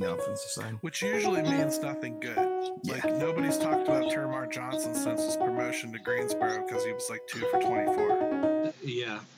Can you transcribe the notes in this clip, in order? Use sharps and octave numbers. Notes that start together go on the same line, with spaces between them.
B4
C#5
B4
G#4
F#4
D#4
C#4
D#4
F#4
D#4
B4
C#4
D#4
D#4
F#4
D#4
D#4
D#4
D#4
C#4
D#4
D#4
D#4
F#4
D#4
B4
G#4
D#4
F#4
B4
B4
F#4
F#4
D#4
F#4
G#4
F#4
D#4
C#4
D#4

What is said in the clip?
the offensive side. Which usually means nothing good. Yeah. Like nobody's talked about Termarr Johnson since his promotion to Greensboro because he was like two for twenty four. Yeah.